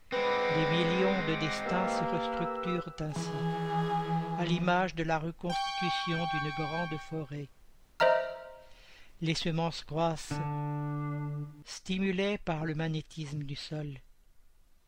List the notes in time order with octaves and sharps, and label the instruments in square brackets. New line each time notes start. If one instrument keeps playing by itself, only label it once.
[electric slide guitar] G#3 C4 [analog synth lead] B4 [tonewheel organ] F#5 D6 A#6
[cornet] A#3 [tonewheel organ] G4 B4 [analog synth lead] E6
[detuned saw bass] E3 [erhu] G#4
[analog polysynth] G5 C#6
[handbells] C5 D#5 E5 A#5 F6
[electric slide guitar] D3 [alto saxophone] D4